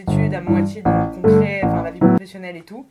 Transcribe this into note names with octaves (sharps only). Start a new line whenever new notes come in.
G1
G2 E3
A1
G2 D3 A3
A1
A2 F#3 B3 E4